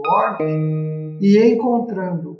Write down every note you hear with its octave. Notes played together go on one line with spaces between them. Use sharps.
D#6
D#3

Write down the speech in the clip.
orbe, e encontrando